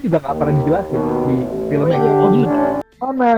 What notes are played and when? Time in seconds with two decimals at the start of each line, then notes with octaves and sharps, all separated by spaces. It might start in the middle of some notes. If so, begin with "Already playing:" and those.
0.27 D#2
0.90 D#2 B2
1.35 A1
1.89 D3 G4
2.45 A1 C#4 D4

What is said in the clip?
juga nggak pernah dijelasin di filmnya Oh, iya. gitu. oh dia mana